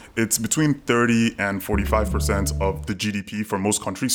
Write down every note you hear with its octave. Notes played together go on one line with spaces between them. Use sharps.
C#2 F#3
D2